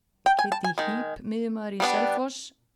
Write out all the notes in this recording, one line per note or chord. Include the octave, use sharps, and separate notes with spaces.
G5
G#5
A5
G#5
D#3 G#3
G3 B3 D4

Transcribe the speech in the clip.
Katie Heap, miðjumæður í Selfoss